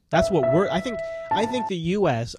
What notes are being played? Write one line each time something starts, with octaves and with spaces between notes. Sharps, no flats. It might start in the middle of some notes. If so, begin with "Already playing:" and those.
E5
E5
A5